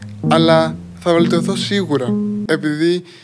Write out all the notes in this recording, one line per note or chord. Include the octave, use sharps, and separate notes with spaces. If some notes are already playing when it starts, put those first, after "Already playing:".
Already playing: G#2
D#3 A#3
F2
C#3 F#3 A#3
A#2
G#3